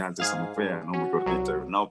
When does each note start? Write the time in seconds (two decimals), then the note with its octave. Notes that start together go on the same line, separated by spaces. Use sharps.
0.20 G#2 G#4 F5
0.56 G2
0.93 C#4 F#4
1.26 C2 F#3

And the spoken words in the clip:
alto, está muy fea, no, muy gordita, no,